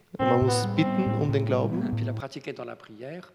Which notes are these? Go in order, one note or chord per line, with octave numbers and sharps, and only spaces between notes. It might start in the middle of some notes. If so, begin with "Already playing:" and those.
A2 C4
A2
B3
G3
C4
B3
A2
A2
G3
B3
A2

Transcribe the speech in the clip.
Und man muss bitten um den Glauben Puis la pratiquer dans la prière.